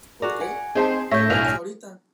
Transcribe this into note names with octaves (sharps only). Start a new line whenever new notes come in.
F#4 G#4 A#4 D5
F#5 G#5
C4 D#4 G4 G#4 C5 A5
A2 C#5 E5 G6 A#6
B1 D4 E4 F5 G#5 F6 F7